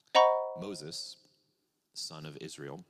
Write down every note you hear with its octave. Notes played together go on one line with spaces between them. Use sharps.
C5 D#5 F#5 A#5 B5 C#6